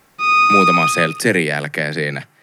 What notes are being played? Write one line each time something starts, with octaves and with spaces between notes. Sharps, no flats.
D#6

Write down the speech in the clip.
muutaman seltserin jälkeen siinä.